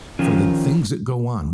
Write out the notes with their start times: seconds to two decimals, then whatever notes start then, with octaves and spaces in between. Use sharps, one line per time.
0.19 D#3 F3 C#4